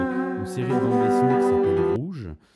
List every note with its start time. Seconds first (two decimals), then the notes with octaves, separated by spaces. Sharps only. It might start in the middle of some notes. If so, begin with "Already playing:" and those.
Already playing: F#3 C4
0.11 F#3
0.61 F#3
0.70 G3 B3
0.80 C4
0.89 B3
1.00 G3
1.30 G3
1.63 E3
1.77 F3